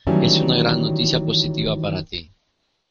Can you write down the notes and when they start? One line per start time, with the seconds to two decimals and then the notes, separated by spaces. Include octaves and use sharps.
0.07 D#3 E3 F#3 G3 A3 C#4